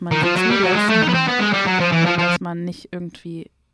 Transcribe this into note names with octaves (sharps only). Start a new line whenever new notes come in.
D#3
F3
F#3
G3
F#3
G3
G#3
A3
D#4
B3
C4
B3
G#3
G3
F#3
F3
E3
F3
F3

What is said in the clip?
man sie zulässt Mhm. und dass man nicht irgendwie